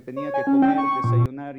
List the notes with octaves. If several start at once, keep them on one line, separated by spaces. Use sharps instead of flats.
C#5
G#5
C#4
G5
C#6
A#2